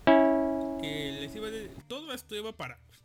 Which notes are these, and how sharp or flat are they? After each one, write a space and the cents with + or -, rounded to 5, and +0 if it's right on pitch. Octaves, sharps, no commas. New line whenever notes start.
C#4 -10 E4 -25